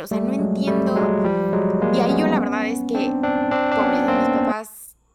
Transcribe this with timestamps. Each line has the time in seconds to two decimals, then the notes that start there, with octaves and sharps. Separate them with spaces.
0.11 G3 A3
0.39 F#3 G#3
0.67 G3 A3
0.96 F#3 G#3
1.25 F3 G3
1.53 F#3 G#3
1.81 G#3 A#3
2.09 B3 C#4
2.95 C4 D4
3.23 C4 D4
3.51 C4 D4
3.72 D4
3.80 B3 C#4
4.08 A#3 C4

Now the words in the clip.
O sea, no entiendo. Y ahí yo la verdad es que, pobres, a mis papás